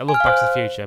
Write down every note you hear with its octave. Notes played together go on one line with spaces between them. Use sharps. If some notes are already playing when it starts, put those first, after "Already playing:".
G#5
F6
F5
C5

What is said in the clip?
I love Back to the Future.